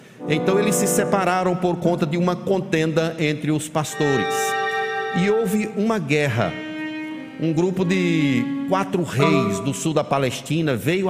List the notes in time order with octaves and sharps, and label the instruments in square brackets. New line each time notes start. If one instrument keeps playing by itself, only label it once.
[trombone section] D3 F3 B3 D4
[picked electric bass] D3 F#3 G#3 A#3
[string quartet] G4 [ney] A4 [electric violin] D5 A#6
[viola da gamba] D#4
C4
C#4
[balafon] F#3 G4 G#4 E5 B5 D6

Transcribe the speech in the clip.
Então eles se separaram por conta de uma contenda entre os pastores. E houve uma guerra. Um grupo de quatro reis do sul da Palestina veio